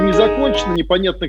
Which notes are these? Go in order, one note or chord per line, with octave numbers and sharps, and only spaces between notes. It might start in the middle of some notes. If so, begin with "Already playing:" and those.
Already playing: D#4
G#3
B3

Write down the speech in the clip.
не закончена, непонятно